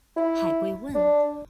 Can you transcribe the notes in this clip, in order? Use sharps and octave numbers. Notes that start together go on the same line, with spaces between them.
E4
D4